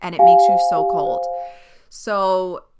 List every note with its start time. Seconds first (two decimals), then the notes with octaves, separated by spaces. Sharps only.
0.19 G4 F5 G#5
0.48 C5
0.77 G4
1.06 C5